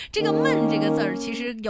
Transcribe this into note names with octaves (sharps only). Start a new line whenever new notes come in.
D#3 A#3 C#4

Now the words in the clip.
这个闷这个字儿，其实有。